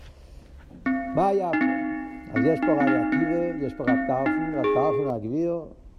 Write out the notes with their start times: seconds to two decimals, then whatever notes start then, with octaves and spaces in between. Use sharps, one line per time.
0.86 C4
1.53 D#4
1.61 C4
2.36 C4
2.63 D#4
2.80 C4
2.87 D#4
3.12 C4
3.88 C4
4.26 D#4
4.64 G#4